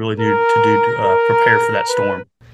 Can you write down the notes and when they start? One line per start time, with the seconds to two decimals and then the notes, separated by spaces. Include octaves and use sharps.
0.19 A#4
1.04 A#4
1.89 B4